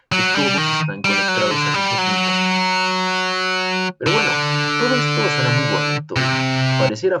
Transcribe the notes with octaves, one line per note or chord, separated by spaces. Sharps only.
F#3
G3
D#3
G3
F#3
D3
G3
F#3
D3
C3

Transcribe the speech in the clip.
que todos están conectados al mismo tiempo. Pero bueno, todo esto suena muy bonito y pareciera